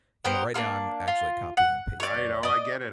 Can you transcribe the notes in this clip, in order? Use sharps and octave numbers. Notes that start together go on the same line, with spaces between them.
B3 G4 A#4 C5
A#3 D4 F4 F6
F4
F#5
C#5 D5
D5 D#5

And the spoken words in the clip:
You know, right now I'm actually copying and pasting. Right. Oh, I get it.